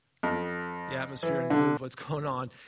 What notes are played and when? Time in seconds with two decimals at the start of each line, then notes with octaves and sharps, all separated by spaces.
0.23 F2
1.23 E3
1.50 D3